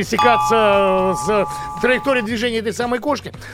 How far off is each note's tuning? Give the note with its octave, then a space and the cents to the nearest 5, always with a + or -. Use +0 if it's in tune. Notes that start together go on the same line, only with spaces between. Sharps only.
G#5 +40 B5 +0 D6 +0